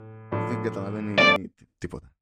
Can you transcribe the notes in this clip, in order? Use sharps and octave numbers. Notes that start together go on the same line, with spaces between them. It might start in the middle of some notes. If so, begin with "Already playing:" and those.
Already playing: A2
A2 F3 D4
F3 A3 C4 F4 D5